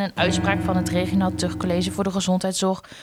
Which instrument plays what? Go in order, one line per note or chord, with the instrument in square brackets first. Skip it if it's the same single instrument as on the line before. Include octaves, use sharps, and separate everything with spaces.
[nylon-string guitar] F2 A2 D#3 F#3 D4 E4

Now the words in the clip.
een uitspraak van het Regionaal Tuchtcollege voor de Gezondheidszorg